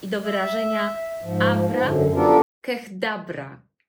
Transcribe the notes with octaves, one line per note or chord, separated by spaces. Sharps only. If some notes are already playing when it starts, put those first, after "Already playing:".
E5
G#2 F3
F#2 D3
B3 D4 F4 G4 A4 A#4